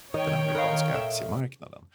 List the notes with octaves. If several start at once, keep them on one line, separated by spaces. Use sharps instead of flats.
D#3 C#5 D#5 G5
D#4 A#4 B4 D#5 F5
A#2 A4 E5